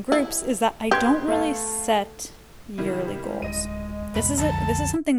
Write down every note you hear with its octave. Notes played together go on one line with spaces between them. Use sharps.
E4
G4 B4 C6 G#6
A3 F5 A5
C3 D#3 G3 E4
G#3
D1 D#5 D#7
E2 G#2 B2 B5
B1 F2 D3 F3 A5 A#5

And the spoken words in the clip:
groups is that I don't really set yearly goals. This is a this is something